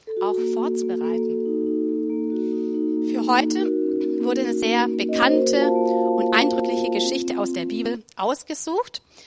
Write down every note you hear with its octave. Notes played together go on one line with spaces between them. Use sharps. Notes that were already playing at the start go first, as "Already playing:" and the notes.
A4
F#4
A#3
A#3
A#3
A#3 A4
A#3
D#4
D#4
A#3
A#3
F#4
D#4
D#4
A#3
A#3
D#4
F#4 A#4
C#4
A#3
A#3
F#4
A#3
A#3
C#4 D#5
C#5
C5
A#3 F#4 A#4
F4
F5 A5
A#3
F5 A5
F4
A#3
A#3
F4
F4
C4
C4
C4
C4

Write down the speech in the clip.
auch vorzubereiten. Für heute wurde eine sehr bekannte und eindrückliche Geschichte aus der Bibel ausgesucht,